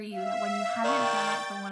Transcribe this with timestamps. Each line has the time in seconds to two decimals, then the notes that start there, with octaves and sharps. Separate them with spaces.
0.12 E5 F5
0.84 D#3 D5 G5 C#6 A6